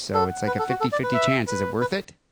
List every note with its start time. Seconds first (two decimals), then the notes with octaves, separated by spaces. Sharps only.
0.14 A4 F#5
0.47 B4
0.59 A4
0.70 F#4
0.80 A4
0.92 D5
1.03 B4
1.14 E5
1.47 B4
1.81 B4